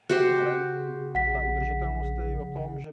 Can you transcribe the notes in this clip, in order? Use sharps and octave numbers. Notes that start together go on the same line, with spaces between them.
C#3 F#4 G4 C5
A#1 F#5 B6